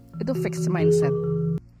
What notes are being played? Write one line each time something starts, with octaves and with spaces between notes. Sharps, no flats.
E3
C#3 F#4
E3
F#2 G#4
C#3
E3